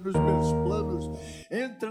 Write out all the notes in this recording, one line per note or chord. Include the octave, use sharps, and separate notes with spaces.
D#2 A#4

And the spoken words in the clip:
nos meus planos. Entra